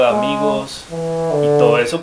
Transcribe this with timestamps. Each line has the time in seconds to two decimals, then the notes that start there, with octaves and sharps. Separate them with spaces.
0.11 G#3
0.91 E3
1.31 D3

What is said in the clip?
de amigos y todo eso